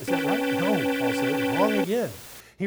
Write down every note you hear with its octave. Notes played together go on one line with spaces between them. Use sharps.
C#4 B4 G5 A5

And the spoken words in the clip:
is that right? No, Paul says, wrong again. He